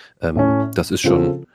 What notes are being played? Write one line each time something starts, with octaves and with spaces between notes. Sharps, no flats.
A2 A3 C#4
C#3 F3 C4 F4 A4